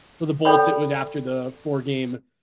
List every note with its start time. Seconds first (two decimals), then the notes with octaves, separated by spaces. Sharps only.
0.45 A4 D5 G5 B5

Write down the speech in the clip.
For the Bolts, it was after the four game